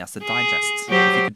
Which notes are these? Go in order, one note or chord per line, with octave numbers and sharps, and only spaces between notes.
G#4
F#3 G4 C5